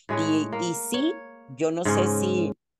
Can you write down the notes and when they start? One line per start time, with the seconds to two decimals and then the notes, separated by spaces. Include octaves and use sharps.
0.09 A2 G#3 B4 C#5
0.52 A#3
0.94 C#5
1.85 G#2 C#3 G#3 C#4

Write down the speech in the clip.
Y, y sí, yo no sé si,